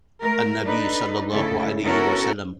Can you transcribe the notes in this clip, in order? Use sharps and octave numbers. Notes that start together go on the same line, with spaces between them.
A3 A#4
D4 D#4 A4 B4
C#3 A3 E4 A4
B3 C#4 E4 F#4 A4 A#4